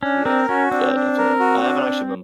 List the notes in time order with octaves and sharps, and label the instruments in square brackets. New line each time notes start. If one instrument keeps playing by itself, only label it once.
[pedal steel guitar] C#4 [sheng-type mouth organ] D4
[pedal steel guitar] C4 [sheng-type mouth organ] A#4
[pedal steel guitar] C#4 [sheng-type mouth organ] F#4
[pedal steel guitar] C4 [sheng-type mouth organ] D4
[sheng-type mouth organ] D4
A#4
F#4
D4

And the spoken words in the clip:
Yes. Yeah, definitely. I haven't actually been